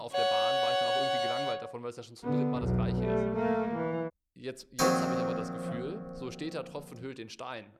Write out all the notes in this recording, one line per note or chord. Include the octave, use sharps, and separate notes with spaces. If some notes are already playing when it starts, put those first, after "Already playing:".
C#5 F#5
D3 B3
B1 E2
G3 A3
A3 A#3
E3
A#1 D#3 F#3 C4 C#5 G#5